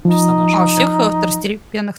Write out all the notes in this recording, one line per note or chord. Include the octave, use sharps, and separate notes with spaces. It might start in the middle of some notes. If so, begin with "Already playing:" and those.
F3 D#4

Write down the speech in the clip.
персонаж. А у всех э, второстепенных